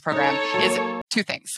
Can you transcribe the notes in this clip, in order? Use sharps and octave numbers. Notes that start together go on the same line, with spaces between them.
D#4 A4 C#5
F#3 A#3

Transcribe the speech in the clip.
program is two things.